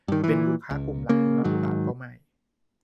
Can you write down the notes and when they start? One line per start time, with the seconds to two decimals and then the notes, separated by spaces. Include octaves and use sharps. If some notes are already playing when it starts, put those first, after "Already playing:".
0.08 G2 D#3
0.24 A#2 E3
0.71 C#2
1.09 C#3 A#3
1.44 G#2 D#3 F#3